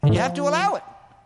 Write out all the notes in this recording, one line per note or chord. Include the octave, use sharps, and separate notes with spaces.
D3
A2
F3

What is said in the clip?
And you have to allow it.